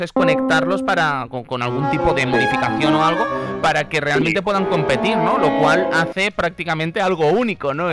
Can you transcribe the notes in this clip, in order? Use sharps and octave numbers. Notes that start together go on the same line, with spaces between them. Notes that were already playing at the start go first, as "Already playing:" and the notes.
C4
B2
C#4
F3
B2
G#5
C4
A2
D#4
D5
C#5
C3
G2
G2 A#2 D3 E3 G4 G#4
A3 A#3
D#3 E3 A3 B3 C#4
E2 C#3 F#3 C#4 E4 C5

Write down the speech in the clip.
es conectarlos para con, algún tipo de modificación o algo para que realmente puedan competir, ¿no? Lo cual hace prácticamente algo único, ¿no?